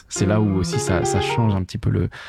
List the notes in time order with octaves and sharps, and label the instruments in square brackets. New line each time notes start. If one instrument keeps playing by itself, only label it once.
[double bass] F3 [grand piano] F4
[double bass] F3
[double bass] C#3 [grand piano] G#4
[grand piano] F4
G4
G#4
A#4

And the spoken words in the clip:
C'est là où aussi ça, ça change un petit peu le